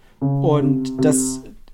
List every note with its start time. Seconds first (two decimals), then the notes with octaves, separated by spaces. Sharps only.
0.22 C#3
0.61 C3
0.98 C3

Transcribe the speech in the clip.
und das,